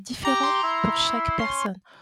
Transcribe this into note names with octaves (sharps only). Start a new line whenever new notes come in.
G4 A#5
C6
E4
C#4 C6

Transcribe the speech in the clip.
différent pour chaque personne.